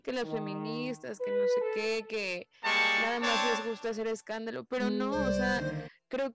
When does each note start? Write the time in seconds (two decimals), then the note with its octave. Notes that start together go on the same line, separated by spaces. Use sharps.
0.24 D#3
1.21 B4
1.60 A4
2.64 G3 G#3 A#3 A5 C#6
3.21 C4 D4 C#5 A5
4.77 G#3
5.11 C2 C5 D5
5.53 D3 D#3 A#3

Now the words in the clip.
que las feministas, que no sé qué, que nada más les gusta hacer escándalo, pero no, o sea, creo